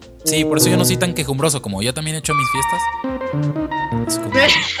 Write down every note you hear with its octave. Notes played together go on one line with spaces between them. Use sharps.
D#3
B2
D6
A#5
C4
C5
D3
D#4
A#5
A#2
E4
B5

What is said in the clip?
sí, por eso yo no soy tan quejumbroso como yo también he hecho mis fiestas. Es como.